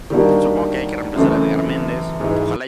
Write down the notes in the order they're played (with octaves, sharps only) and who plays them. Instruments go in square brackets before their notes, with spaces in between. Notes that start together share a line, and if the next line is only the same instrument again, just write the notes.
[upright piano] D#3 G3 A#3 D4 F#4
F#2 C#3 E3 A3 C4
G#2 E3 G#3